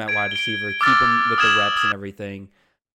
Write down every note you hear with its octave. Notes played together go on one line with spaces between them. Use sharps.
G#6 D7
D7 G7
D6 E6 F6 A6
D#6 F6 G#6 E7 F#7
D#6